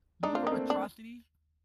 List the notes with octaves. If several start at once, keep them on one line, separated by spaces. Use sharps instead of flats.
D4 D#4
C4 F4
A#3 D#4
A3 C4
D4